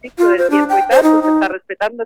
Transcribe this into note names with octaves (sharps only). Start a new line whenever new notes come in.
F4
C5
D4
G5
C5
D#4
D#4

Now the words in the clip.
dicho, del tiempo y tal, pues se está respetando